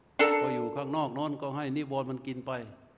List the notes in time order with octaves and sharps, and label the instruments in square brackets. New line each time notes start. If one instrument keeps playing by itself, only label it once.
[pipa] D4 A4 A#4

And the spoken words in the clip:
ออยู่ข้างนอกน้นก็ให้นิวรณ์มันกินไป